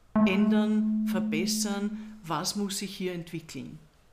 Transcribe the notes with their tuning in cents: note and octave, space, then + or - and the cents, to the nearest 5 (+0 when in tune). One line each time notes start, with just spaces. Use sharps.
A3 -35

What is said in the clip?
ändern, verbessern? Was muss sich hier entwickeln?